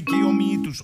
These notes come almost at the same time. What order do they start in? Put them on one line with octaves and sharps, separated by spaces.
C#4 E4 G#3